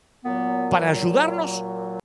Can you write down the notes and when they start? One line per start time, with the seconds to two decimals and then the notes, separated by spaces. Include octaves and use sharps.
0.25 A#2 F#3 B3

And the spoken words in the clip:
para ayudarnos